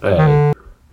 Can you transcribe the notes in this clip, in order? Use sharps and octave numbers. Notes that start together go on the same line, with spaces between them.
D#3
D3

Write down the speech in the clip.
Uh, uh,